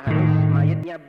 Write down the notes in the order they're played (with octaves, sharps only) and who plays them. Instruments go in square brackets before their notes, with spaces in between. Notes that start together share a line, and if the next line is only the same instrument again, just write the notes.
[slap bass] A2 D#3